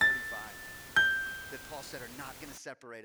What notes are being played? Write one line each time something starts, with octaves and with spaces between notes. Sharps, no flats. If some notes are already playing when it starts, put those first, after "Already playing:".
A6
G6